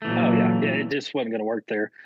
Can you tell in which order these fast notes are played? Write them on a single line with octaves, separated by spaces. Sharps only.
A3 E3 A#2 F#3